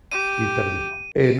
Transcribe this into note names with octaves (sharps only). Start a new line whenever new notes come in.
G4 D#7